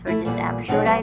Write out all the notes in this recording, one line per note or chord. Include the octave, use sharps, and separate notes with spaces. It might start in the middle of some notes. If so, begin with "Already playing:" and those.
A3 E4
E2 A#2 G3
B2 C4 D#4 G#4 C#5
G3 B3